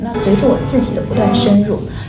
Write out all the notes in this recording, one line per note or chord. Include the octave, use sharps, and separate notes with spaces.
F#1 G#4 A4 B4
A2 G3 A#3 B3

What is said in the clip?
那随着我自己的不断深入，